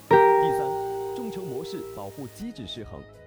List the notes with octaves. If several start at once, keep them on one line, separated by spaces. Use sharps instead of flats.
G4 A#4